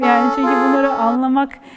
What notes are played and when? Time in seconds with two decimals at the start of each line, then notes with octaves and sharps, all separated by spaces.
0.02 C#4 A4
0.43 F4 G#4
0.82 C#4